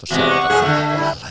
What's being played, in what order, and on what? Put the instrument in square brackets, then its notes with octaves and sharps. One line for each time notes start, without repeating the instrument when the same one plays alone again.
[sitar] E2 C3 G#3 [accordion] F#4
[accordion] F#5 C#6
[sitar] A2 G#4
D3 A3
[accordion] G3 E4